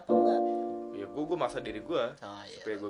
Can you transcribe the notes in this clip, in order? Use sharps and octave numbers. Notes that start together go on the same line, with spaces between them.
A#3 D4 F4 B4 D5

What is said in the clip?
apa enggak? ya gua gua maksa diri gua Oh iya. supaya gua